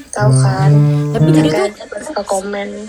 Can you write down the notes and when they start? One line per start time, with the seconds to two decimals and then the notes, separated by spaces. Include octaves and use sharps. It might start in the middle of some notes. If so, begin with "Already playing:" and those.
0.20 C3
0.59 D3
1.18 D#3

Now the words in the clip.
tahu kan? Tapi jadi tuh kayak suka komen.